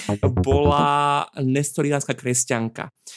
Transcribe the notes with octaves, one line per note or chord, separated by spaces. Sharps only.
G#2
G2
F#2
F2
F2
E2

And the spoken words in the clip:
bola nestoriánska kresťanka.